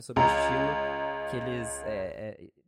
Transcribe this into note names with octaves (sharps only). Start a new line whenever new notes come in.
C#2 A#5